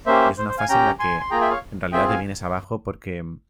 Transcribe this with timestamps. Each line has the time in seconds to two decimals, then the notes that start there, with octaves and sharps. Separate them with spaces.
0.06 A#3 C#4 G4 C5 E5
0.38 C5
0.48 C5
0.58 F5 G#5
0.69 C#4 G4 G5 A#5
1.00 G#5 C6
1.20 C6
1.30 A#3 F4 G#4 G5 A#5
1.41 E5 G5
1.51 C#5 F5
1.92 C4 F4 G#4 E5 G5
2.08 F5 G#5